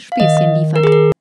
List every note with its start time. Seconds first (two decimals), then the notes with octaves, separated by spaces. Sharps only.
0.12 F5
0.20 D#3 D#5
0.76 A#4
0.84 G#4
0.92 A#4